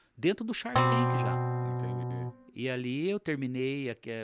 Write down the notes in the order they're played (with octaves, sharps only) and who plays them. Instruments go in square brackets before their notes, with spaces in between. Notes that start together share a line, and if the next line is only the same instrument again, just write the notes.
[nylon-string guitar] B2 [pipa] G3 C4